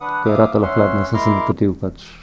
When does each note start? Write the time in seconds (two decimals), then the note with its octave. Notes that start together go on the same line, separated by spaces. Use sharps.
0.01 D4 B4 F#5 D#6
0.25 E5 F5 D6 D#6
0.63 C#4 E5 F#5 C6
1.14 G#3 E4 A#4 A#5 C6 D6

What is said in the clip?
ker je ratalo hladno, sem se napotil pač